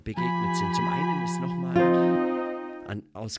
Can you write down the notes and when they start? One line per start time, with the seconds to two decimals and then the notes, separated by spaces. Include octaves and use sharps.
0.17 F3 G4 G#5 B5
1.76 C4 D#4 F4 C5 D#5